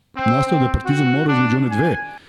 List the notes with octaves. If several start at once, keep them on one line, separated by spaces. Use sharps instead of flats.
C4
C4
F#4
D4
G#5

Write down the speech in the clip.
nastao da je Partizan morao između one dve